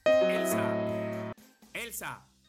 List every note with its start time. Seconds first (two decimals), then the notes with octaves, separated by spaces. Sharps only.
0.06 C4 D#5
0.21 F#3
0.36 E4
0.51 A2